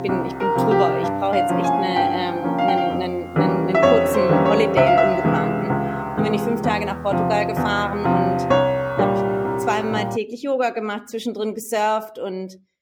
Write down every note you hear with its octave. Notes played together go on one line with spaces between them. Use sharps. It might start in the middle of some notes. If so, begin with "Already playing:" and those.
Already playing: C3 F3
C2
A#4
C3 F3
G4
G2
F5
F3 A#3 C#4
G#5
G2 G5
F3 A#3 C#4
F5
G5
F5
F2
E3 G3 A#3 C#4
E5
F2 C#5
C5
E3 G3 A#3 C#4
C#5
C#2 E5
F5
E5
C3 E3 G#3
C#2
C3 E3 G#3
E2
C3 F3
E2
C3 F3
C2 C#5
A#2 G3
C2
A#2 G3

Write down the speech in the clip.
bin ich bin drüber, ich brauche jetzt echt eine, ähm, einen, einen, einen, einen kurzen Holiday, einen ungeplanten. Dann bin ich fünf Tage nach Portugal gefahren und habe zweimal täglich Yoga gemacht, zwischendrin gesurft und